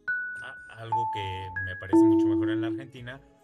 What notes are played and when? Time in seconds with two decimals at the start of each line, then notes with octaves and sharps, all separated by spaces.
0.08 F#6
0.92 A5
1.56 G#6
1.93 E4